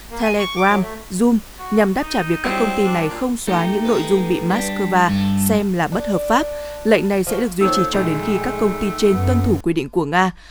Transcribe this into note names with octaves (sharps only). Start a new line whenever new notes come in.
A#3
G#5
C#6
D6
F#3
A3
F#4
D#4
F#3 G3 C4 E4
D4
A#2
A3 D#4 G4
G#3 B3 B4
G3 D4
G2 A3
D4
F3 F#4
D#3 F3 A#3 A4 C#5
A#1 D#3 G#3 A3
F#2 B3